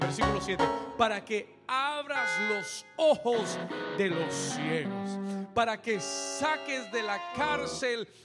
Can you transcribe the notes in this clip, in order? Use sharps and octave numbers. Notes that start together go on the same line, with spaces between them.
C#3 F#3
C#2 G3 C#4 F#4
A3 C4 C#4 A#4
G#4 C5 A5 F#6
F3 A3 B3 F#4 B4 E5
D#4 G#4 B4 C5
C#3 F#3 A#4
A3 B3 C#4 G5
G3
C#4 G4 E5 F6
F4 F5 A#5
D#2 E3 B3 F#5 D6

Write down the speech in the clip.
Versículo 7. Para que abras los ojos de los ciegos. Para que saques de la cárcel